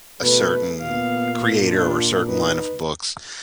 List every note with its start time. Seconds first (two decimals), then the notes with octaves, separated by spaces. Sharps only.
0.21 B2 A3 B4
0.82 A#2 B3 F5
1.64 D4 F4
2.28 D#4 B4